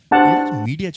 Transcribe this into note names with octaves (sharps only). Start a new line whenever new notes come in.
D4 G4 C5 F#5 A5